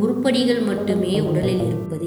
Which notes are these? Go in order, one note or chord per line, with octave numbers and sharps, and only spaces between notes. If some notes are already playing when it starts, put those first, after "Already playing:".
Already playing: A#3
G#3
G#3
F#3
D#3
D#3
B2
A#2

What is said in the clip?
உருப்படிகள் மட்டுமே உடலில் இருப்பது